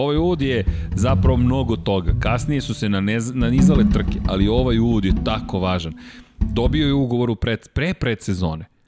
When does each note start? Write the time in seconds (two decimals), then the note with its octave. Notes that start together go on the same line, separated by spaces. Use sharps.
0.17 E2
0.42 F#2
0.67 E2
0.92 F#2
1.09 F#2
1.25 E2
2.08 B2
2.25 D3
3.41 E3
3.58 F#3
3.75 G#3
3.91 A3
4.08 B3
4.25 D4
4.41 D4
4.58 C#4
4.70 C#4
4.74 D4
4.91 C#4
5.10 A3
5.17 B3
6.41 A3
6.65 B3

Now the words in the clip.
Ovaj uvod je zapravo mnogo toga. Kasnije su se nanez, nanizale trke, ali ovaj uvod je tako važan. Dobio je ugovor u pred, pre predsezone.